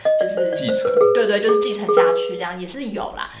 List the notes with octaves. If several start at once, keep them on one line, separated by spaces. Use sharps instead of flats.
D#5
D5
C5
D5
C5
B4
B4
G#4
G#4
G#4
B4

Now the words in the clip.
就是继承，对对，就是继承下去，这样也是有啦。